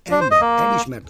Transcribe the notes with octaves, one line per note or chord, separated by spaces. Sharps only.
D4
C5
D#5
A#3